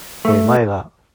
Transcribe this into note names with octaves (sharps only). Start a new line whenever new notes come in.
A3